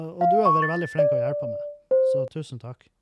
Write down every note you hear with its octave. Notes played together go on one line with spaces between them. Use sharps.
F5
C#6
A6
D5
C5